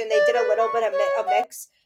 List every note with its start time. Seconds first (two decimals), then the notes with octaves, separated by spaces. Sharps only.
0.11 D5
0.33 B4
0.59 C#6
0.92 C#5
1.27 F#5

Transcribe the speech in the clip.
And they did a little bit of mi- a mix